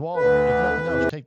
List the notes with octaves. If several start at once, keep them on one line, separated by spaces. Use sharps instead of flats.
D2 D3 B4
E2 C3 E3